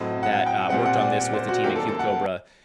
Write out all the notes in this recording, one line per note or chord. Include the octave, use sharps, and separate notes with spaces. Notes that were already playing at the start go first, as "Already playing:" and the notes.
Already playing: A2 F#3 C4 D#5
F#5
G5
A#2 G3 C4 F#5
F#5
D5
C5
F#4
F#2 D#3 G3 A#3 G4
A4
A4
F#5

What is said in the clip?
that uh, worked on this with the team at Cube Cobra.